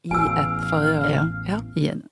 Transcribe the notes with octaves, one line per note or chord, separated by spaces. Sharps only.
A1 E2 F5 G#5 E6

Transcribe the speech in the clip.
i et forhold. Ja. ja. Igjen,